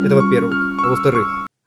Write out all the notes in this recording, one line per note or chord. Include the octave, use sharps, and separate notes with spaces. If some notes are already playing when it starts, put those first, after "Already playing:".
Already playing: G3 C#4 F4 F6
C#6
F6
C#6
E6
C#6